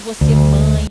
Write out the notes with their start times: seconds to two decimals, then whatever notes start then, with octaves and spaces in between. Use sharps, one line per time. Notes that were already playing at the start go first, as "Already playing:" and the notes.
0.21 D2